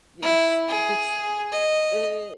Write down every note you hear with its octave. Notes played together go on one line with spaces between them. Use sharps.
E4
G#4
D#5